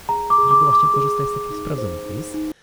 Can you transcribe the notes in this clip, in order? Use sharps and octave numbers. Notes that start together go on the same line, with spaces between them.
G#4 A#5
D6
G#4
D6
G#4
D6
G#4
G#4
D#4
C5
D#4
D#4